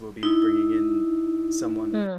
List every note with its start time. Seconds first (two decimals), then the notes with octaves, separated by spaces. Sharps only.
0.23 D#4 E4